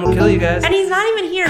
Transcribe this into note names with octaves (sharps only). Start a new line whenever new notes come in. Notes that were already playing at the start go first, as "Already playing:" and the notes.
B1 A2 F#3 F#4 A4
E4 G#4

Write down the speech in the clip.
gonna kill you guys. And he's not even here.